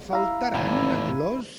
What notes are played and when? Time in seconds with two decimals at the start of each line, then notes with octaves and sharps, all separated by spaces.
0.13 E4 F5 A#5
0.54 G#1 E2 A2 G#5 B5